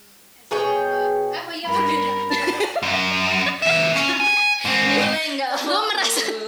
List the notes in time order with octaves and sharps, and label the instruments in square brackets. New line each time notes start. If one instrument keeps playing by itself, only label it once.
[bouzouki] B2 G#4 C#5 G5
[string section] G2 A#4 [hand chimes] B5
[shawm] A5
[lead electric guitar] F#2
A#2 E5
C#4
G#5
G#2 C4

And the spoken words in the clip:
S2. Eh, oh iya perbedaan. Mulai nggak Gue merasa